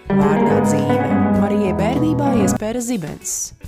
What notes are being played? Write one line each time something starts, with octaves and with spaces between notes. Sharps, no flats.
G3
G#3
A#3
G#2 G#3 B3
B3
C#4
G2 G#3 B3
E2
B2
G2 A#3 C#4
G#3 B3